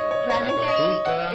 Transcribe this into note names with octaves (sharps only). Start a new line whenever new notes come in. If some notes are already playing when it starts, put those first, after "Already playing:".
Already playing: C#5 D#5
C#5
C#5
C#5
D#5
F#5